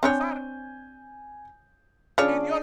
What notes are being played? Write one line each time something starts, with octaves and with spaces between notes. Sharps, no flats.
C4 D4 C#5 G#5 G6
C#3 D4 F4 G#4 C#5